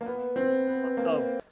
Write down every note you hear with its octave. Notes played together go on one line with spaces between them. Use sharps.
A#3
B3
C4
B3
A#3